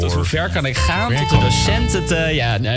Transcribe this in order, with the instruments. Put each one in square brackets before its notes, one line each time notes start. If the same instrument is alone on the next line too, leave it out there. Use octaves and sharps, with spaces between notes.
[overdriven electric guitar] C5
A4
[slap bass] A#1 D3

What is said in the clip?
Tot hoe ver kan ik gaan? Tot de docent het... ja,